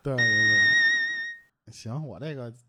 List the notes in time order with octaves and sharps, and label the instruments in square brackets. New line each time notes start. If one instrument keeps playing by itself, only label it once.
[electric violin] A#6